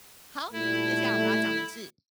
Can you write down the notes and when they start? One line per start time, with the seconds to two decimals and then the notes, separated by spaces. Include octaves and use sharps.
0.53 A#2 G3 A3 E4